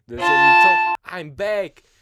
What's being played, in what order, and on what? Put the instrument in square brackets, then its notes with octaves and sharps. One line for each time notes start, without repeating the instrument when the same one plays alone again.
[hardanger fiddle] F4 A5